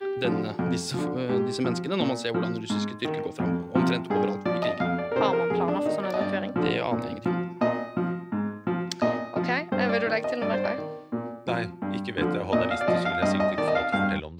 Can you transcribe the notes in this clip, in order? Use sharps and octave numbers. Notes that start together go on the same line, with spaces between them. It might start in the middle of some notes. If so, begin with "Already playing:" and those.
Already playing: G4
D3 F3
F2
D3 F3
G#2 G4
F3
A#2
F3
G#2
D#3
F2
C3 F3
G2 G#4
F3 D5
D#5
F2 F5
D5
A#4
C3 D#3 C5
A#4
F2 G#4
D4
D#3 D#4
D5
D#5
G2 D5
D3 F3
A#2
F3
A#2 D#5
F3
G#2
F3
A#2 D#5
F3
G2 C5
D5
D#3
D#5
G2 D5
C5
D5
D#3
A#2
F3
G2
D3 F3
A#2 D#5
F5
D5
F3 D#5
F5
G2 D#5
D#5
D#3 D5
D#5
F5
G2 F5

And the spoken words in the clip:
denne, disse, eh, disse, menneskene, når man ser hvordan russiske styrker går fram omtrent overalt hvor de kriger. Har man planer for sånn evakuering? Det aner jeg ingenting om. Ok, eh, Vil du legge til noe mer, Kai? Nei, ikke vet jeg. Hadde jeg visst det, så ville jeg sikkert ikke få lov til å fortelle om